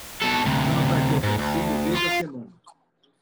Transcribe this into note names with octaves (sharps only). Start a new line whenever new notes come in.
B2 A4
D2 C3
G#2
D2
F4